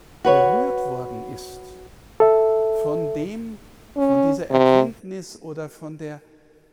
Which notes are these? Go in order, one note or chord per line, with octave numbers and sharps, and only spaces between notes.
F#4 B4 C#5
A4 E5
C#4
C3